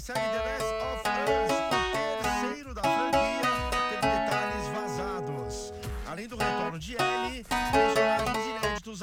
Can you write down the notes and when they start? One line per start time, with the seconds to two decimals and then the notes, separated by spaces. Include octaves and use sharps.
0.15 A3
0.60 A3
1.05 G#3 B3
1.27 A3 C#4
1.49 C#4 E4
1.71 D#4 F#4
1.94 A3
2.24 G#3 B3
2.84 C#4 E4
3.13 C#4 E4
3.43 B3 D#4
3.72 B3 D#4
4.02 A3 C#4
4.31 G#3 B3
6.40 G#3 B3
6.99 D#4 F#4
7.51 B3 D#4
7.73 A3 C#4
7.96 A3 C#4
8.19 A3
8.26 B3
8.34 A3
8.63 G#3